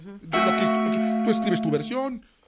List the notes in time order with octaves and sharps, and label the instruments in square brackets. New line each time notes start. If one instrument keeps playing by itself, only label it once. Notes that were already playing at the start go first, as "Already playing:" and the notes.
[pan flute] A3 [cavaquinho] F#4 E5 [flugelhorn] F5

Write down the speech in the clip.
De lo que, Tú escribes tu versión,